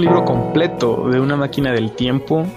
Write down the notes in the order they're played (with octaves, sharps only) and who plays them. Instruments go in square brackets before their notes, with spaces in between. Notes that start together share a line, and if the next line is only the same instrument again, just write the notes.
[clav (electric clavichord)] B2 E3 F#3 A4 A#5